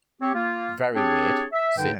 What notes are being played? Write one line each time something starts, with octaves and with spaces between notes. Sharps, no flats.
C4 G4 C#5
A#3 F4
C4 D4 G4 G#4 C#5 A5
E5
D3 D#4 B4 G5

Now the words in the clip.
Very weird Yeah.